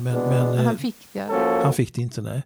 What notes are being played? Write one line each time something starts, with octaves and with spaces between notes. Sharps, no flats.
E2 B2 G#3 B3 D4
F3 A#3 C#4 F#4 A4